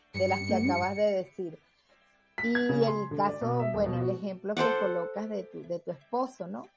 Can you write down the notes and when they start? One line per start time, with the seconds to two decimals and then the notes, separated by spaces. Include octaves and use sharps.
0.14 G2 C#7
2.38 B6
2.55 G#6
2.69 C#3
2.87 C6
3.11 D3
3.27 D5
3.41 B2
3.60 E5
3.74 D#1
3.86 B2
4.00 F#4
4.57 A4 C5 D5 F#5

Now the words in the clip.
de las que acabas de decir. Y el caso, bueno, el ejemplo que colocas de tu, de tu esposo, ¿no?